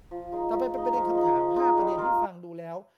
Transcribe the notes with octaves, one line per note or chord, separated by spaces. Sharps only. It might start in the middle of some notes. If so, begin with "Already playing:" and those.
F3
G#3 D#4
F3
G#3 D#4
F3
G#3 D#4
F3
G#3 D#4
G3
A#3 F4 A#4